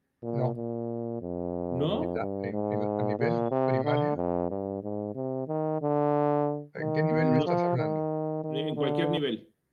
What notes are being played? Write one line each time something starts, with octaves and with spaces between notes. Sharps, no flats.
A#2
A#2
F2
F2
G2
G#2
A#2
C3
D3
F2
G2
G#2
C3
D#3
D3
D#3
F3
D#3
D#3
D3